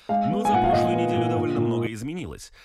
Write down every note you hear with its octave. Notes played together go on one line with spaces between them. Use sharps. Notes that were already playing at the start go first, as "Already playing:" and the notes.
G#3 F5
B3
G#5
A#2 F#5
F5
A#2 D#5
B3
A#2
A#2
A#2